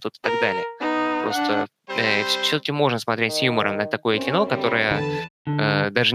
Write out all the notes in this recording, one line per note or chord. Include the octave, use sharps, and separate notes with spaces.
A#4
B3 D#4
D4 F#5
G3 C4 C5
D#3 D#5
F#2 C4 C#4
D3 G3 C4 G4
E2 D3 A4 B4 A5
D3